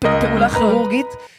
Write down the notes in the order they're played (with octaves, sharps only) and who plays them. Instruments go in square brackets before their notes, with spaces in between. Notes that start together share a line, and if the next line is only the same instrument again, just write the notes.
[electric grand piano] C#2 A#4 D#5
B4 A#5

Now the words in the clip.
פעולה נכון. כירורגית.